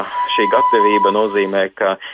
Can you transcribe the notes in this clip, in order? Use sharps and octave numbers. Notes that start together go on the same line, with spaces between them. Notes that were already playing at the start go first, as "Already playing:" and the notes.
B5